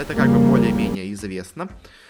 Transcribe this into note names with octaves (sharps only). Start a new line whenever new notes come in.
F2 C#3 G3 A#3